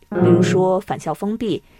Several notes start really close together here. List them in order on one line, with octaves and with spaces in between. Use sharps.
G#3 F3 F#3 A#2 D#3